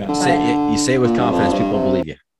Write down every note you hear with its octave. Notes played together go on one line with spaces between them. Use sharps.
D3
A#2
G2
F2
G2
C3